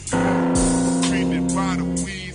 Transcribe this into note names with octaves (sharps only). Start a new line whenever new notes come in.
F3 C4 B4 C5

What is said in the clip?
smirk. Offended by the weed